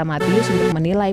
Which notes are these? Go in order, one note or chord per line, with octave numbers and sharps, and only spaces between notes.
B2 F#3 A4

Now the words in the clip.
Matius untuk menilai